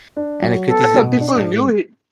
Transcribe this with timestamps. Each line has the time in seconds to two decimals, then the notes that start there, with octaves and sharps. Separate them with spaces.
0.17 D4
0.42 F#3
0.68 B3 A4
0.94 B2
1.20 D4